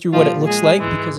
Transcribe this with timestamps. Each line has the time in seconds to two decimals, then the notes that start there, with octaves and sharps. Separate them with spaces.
0.12 A#2 F3 G3 F4
0.45 G#3 G#4
0.78 G#2 E3 G#3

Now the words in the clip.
through what it looks like because